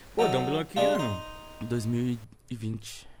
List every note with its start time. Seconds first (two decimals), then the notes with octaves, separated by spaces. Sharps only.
0.19 F#3 D#4 A4
0.76 G3 G#3 D4 F4
0.95 D#4 C6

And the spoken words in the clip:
Pô, Dom Bilão que ano? 2020.